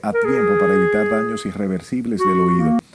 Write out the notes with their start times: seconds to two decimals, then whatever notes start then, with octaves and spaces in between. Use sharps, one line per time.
0.14 A#4
0.25 G#4
2.19 F#4
2.57 A#3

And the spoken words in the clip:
a tiempo para evitar daños irreversibles del oído.